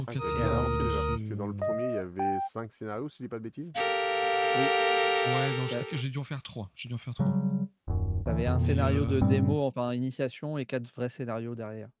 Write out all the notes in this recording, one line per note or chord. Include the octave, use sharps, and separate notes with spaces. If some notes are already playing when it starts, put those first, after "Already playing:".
D2 A#4 D#6
D#5
G5
G4 A4 A#4 F5
C#3 F#3 G3
D#1 F#2
D2 E3
F2 D#3
F#2
G2 A#2 G3 C4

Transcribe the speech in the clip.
Ou Ah, quatre avancé déjà. dessus, Parce que dans le premier, il y avait 5 scénarios, si je dis pas de bêtises. Oui, Ouais, non, je sais que j'ai dû en faire 3. J'ai dû en faire 3. t'avais un Mais, scénario de démo, enfin initiation et quatre vrais scénarios derrière.